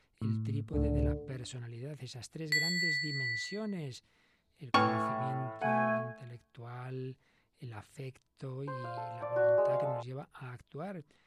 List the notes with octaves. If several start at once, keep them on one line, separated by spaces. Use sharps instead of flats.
A2
C#2 A2 D3
B6
A2 E3 C#6 F6
A3 F#5 G#5
C5
F5
A4
D5
F#4
G#3
F5
A4